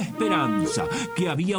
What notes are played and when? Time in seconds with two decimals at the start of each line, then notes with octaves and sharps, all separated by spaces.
0.15 D#4
0.71 A#4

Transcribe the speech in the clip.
esperanza, que había